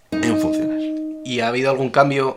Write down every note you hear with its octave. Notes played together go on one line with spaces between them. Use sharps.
D#4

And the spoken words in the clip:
en funciones. ¿Y ha habido algún cambio?